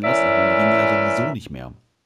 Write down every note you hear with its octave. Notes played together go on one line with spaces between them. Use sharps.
E3 C#4 A#4 D5 E5